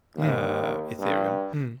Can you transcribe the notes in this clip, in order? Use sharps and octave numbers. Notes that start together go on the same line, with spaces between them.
D#2
G2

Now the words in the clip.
Mm. eh, ethereum. mm.